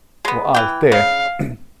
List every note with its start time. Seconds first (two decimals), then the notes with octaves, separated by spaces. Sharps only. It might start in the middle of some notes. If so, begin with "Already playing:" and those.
0.25 G#3 B3
0.54 E3 G5
0.92 C#3 F5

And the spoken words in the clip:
och allt det